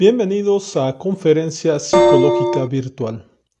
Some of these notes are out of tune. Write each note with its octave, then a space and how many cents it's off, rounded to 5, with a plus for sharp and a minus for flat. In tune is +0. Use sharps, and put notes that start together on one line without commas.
F4 +15 D5 +10 A#5 -30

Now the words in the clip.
Bienvenidos a Conferencia Psicológica Virtual.